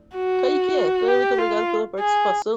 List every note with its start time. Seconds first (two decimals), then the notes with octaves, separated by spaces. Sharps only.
0.16 F#4
1.08 G4
1.38 F4
1.99 G#4